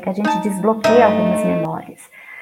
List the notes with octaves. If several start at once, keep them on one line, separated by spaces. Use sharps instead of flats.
D#4 A5
G2 A3 D#4 A#4 E5